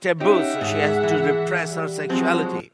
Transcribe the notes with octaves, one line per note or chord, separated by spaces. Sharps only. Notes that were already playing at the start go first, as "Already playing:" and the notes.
C#4 D#4 G4 E5 F#5
D#2 G#2 G#4
E3
G3
F3 F#3 G#3 C4 F#4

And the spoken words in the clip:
taboo, so she has to repress her sexuality.